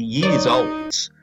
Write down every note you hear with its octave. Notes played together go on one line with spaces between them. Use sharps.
D#4 C#5 D5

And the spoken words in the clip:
years old.